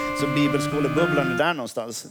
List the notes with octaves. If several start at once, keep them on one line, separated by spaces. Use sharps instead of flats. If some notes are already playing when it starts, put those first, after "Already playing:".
Already playing: D4 C5
D3
D4
D#3
F3 F4
F3